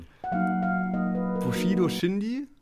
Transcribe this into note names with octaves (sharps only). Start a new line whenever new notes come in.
F#5
F#3 A#3 D#4 F5
F5
F#3 A#3 D#4 D#5
B4
A#4
F#3 A#3 D#4 F#4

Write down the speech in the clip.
Gut. Bushido Shindy,